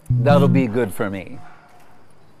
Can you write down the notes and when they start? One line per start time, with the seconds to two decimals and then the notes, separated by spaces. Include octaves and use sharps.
0.10 B2
0.30 F3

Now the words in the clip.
that'll be good for me.